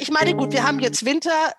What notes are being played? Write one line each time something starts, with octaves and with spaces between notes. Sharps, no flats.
D3 G#3 C7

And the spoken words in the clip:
ich meine, gut, wir haben jetzt Winter.